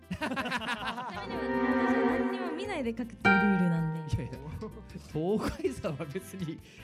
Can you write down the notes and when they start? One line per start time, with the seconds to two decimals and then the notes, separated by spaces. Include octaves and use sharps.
1.19 B3 C4 G4 A#4
3.25 A#4 G5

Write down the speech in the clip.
ちなみにわ私は何にも見ないで書くっていうルールなんで。いやいや東海座は別に